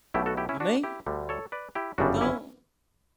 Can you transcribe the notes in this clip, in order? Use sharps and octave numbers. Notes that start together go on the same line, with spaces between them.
B1 B2 A3 E4 G4
F#4 A4
E4 G4
C#4 E4
D4 F#4
E4 G4
D2 D3 G3
A4 C#5
B4 D5
E4 G4
G1 F#2 C#3 G3 D4 F#4
C#4 E4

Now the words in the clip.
Amém? Então,